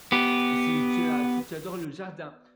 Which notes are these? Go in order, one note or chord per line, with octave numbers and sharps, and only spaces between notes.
B3 G4